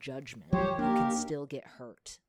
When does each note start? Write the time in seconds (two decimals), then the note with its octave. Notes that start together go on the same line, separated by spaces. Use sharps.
0.52 F3 F#3 G4 C5 C#5
0.78 D#2 A#3 D4 G4 A#4